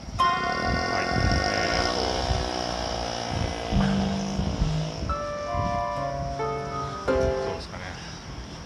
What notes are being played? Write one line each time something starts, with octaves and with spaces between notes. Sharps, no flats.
F#4 F5 C6 D#6
D3 G3
D#3
D5 E6
F5 B5 C6
C#3
G3 A4 D#6
D3 C4 F4 G4 C5 E5 G#5 F6